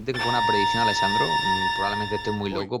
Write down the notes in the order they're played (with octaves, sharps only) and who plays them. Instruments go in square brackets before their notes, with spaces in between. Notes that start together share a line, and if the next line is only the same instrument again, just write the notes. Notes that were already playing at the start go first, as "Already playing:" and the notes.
[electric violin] A#5 A6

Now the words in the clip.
tengo una predicción, Alessandro, mm, probablemente estoy muy loco,